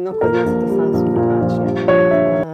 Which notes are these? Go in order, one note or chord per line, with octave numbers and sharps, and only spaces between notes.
A4
A#2 A#4
A#1
G3
A#1
A#2
A#1
G2
F3 C#5
D3 E5